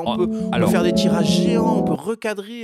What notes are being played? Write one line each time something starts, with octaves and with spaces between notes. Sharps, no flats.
A3
A3
F#3
F3
A3
C#4
G#3
G3
F3
D#4
B3
G4